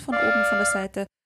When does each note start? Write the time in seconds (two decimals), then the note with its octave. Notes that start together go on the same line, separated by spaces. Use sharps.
0.12 D5 F5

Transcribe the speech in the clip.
von oben von der Seite,